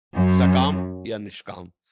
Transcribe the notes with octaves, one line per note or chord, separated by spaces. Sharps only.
F#2